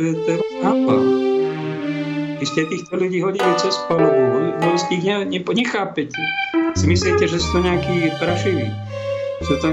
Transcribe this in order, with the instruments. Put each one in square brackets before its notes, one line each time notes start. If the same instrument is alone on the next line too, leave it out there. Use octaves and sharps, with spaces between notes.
[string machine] A4
C4
G4
D#3
D4
D#6
[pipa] B3 D4 [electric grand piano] B5
[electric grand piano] G4 A4 E5
[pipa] C#4 D#4
[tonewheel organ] G5
E4
F#2
G#4
[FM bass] D#2 [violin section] D#4 D6
[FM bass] C#3 [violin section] D5 G5
[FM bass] G#2
[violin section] C5 C#5
[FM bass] E2 [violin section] C5 D6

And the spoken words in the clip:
je, to hamba. Vy ste týchto ľudí hodili cez palubu, vy ste ich ne, ne, nechápete. Si myslíte, že sú to nejakí prašiví sú to